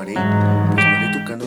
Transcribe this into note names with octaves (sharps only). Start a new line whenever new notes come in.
G#2 E3 F#3
G4